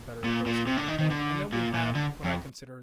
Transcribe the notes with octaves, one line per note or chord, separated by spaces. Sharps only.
A#2
A#2
C3
D3
D#3
D#3
D3
A#2
A#2
D3
F2